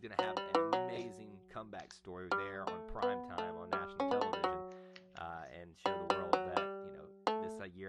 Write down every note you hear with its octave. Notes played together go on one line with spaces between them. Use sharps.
F#3
G3
E3
F#3
G3
A3
B3
A3
G3
C#4
B3
A3
G3
F#3
G3
G3
F#3
G3
A3